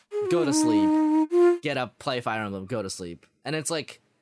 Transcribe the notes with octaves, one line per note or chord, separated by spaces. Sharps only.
G#4
F#4
F4
C#4
D#4
F4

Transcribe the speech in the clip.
go to sleep, get up, play Fire Emblem, go to sleep, and it's like